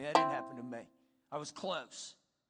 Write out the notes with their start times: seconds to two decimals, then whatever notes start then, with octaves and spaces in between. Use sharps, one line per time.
0.15 C4 E4